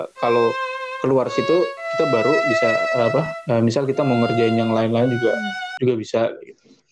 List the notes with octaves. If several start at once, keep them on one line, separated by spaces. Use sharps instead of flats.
C5
C#5
E5
F5
F#5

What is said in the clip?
Kalau keluar situ kita baru bisa uh, apa? Uh, misal kita mau ngerjain yang lain-lain juga hmm. juga bisa gitu.